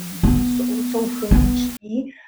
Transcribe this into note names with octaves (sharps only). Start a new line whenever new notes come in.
B3
B3